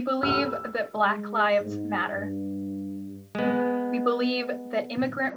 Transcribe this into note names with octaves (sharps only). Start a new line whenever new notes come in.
E6
G#3
G#2
G2
G#3 B3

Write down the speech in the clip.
believe that Black lives matter. We believe that immigrant